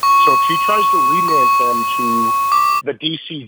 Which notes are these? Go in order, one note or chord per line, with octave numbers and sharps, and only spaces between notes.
C#6
C#6
D6